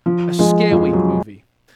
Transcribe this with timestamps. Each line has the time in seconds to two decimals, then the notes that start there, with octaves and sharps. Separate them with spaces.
0.06 F3
0.39 F3 G#3
0.71 F2 F3
0.93 F#3